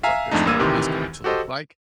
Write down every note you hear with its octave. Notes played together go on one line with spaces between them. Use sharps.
E5 F5 G#5 A#5
F2 G#2 A3 D4 D#4
A1 G2 A#3 E6 G#6 D#7
D2 C3 D#3 E3 G4 C6
F#4 G4 A4 C5 D#5